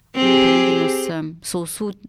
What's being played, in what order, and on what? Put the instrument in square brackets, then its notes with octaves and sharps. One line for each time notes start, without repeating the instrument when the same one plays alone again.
[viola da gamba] C4 G4 G#4